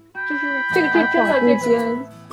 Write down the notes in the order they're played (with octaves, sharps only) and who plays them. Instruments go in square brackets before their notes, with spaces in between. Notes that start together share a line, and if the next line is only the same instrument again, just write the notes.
[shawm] G5 [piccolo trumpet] B5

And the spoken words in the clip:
就是这个，这真的，这间